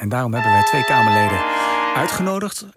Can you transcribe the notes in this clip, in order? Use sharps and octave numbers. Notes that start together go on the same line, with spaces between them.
G#4 E5 A5
A#3 D4 D#4 G#5 C6